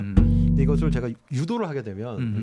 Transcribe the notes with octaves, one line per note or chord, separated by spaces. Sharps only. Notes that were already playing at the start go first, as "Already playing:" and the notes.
F#1 E3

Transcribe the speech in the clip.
음. 근데 이것을 제가 유도를 하게 되면 음.